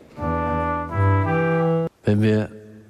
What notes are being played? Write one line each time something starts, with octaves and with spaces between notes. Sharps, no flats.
E2 D4
G2 E4
E3 G4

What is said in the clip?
Wenn wir